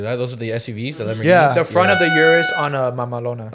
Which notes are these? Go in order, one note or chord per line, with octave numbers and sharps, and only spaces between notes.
F#5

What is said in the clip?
Right? Those are the SUVs, the Lamborghinis. Yeah. the front Yeah. of the Urus on a Mamalona.